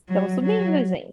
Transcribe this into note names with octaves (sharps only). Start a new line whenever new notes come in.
F#3
F#3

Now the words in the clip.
Estamos subindo, gente.